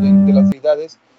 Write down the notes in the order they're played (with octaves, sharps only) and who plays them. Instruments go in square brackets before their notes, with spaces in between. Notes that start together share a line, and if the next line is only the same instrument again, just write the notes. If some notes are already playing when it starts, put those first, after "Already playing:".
Already playing: [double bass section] G2 G3